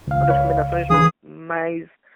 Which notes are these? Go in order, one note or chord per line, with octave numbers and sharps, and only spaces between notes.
C#2 F5
B4 C#5
E3 D4 G#4 B4 D#6